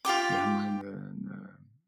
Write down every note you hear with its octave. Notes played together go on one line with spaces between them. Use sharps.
F4 G4 G5 D6